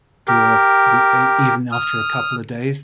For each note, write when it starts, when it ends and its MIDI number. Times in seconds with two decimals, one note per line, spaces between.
0.28 1.55 67
0.28 1.55 70
1.72 2.35 87
1.72 2.35 89